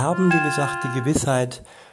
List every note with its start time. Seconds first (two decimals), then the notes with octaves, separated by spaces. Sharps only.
0.12 F4
0.31 G5 G#6 E7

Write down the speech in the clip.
haben, wie gesagt, die Gewissheit,